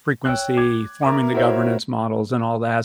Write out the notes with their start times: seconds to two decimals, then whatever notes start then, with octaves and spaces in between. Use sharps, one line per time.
0.25 C#5 G5 E6 F#6
0.57 D6 G#6
1.03 A#4 E5 A#5 D6
1.33 E4 F#4 A#4 C5 C#5 E5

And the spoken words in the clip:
frequency, forming the governance models and all that.